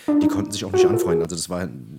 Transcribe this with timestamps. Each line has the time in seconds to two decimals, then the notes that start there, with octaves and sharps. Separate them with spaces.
0.08 D4
0.22 D#4
0.74 F#4
0.80 F4
0.93 A4
1.08 G#4